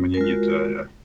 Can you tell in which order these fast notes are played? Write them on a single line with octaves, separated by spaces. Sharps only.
A#4 G#3 F4 F#4